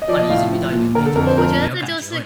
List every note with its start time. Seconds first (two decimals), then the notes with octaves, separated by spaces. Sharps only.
0.02 D#5
0.08 F3 D5
0.19 D#5
0.30 A2 F5
0.52 F3
0.73 A#2
0.95 D3 A#4
1.06 A4
1.15 F2 A#4
1.27 C5
1.38 F3 A#4